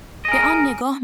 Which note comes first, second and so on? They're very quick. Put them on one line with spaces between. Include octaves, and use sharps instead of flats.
D#5 G#4 A#4